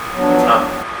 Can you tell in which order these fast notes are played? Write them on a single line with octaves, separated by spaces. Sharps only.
F#3 B3 D4 F3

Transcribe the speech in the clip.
Um,